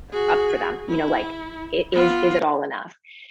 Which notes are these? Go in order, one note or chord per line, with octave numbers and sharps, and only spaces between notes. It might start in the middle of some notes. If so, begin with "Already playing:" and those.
F#4 G#4
E4
B3 F4